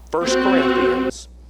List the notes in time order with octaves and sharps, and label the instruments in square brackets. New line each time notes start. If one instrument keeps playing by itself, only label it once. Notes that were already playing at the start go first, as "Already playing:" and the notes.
[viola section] C4 F#4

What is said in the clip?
1 Corinthians